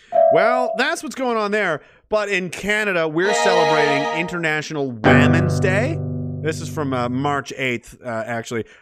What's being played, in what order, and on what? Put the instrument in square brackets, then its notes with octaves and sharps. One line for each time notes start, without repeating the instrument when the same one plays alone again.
[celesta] D5 E5 F5
[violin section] A#3 A#4 D#5 G#5 A#5 B6
[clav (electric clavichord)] G1 G2 B2 G5